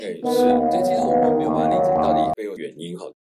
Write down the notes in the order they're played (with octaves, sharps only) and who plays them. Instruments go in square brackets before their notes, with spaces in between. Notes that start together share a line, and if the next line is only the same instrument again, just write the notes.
[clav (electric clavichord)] D#3 [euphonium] B3
[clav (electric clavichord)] D#2
F#3
[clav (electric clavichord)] D#2 [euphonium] B3
[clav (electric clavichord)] D#3
D#2
F#3
D#2